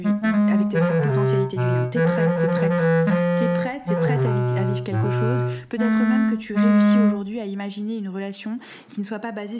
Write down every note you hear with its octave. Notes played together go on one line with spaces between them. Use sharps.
G#3
A3
G#3
E3
F3
E3
D3
C3
B2
E3
F3
E3
F3
E3
F3
E3
F3
E3
G#3
F3
F3
E3
D3
C3
B2
A2
B2
A3
G#3